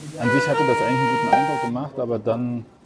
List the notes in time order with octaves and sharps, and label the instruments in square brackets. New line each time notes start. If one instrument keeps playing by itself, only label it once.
[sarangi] B4
A#4
[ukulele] G5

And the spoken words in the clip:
an sich hatte das eigentlich einen guten Eindruck gemacht, aber dann,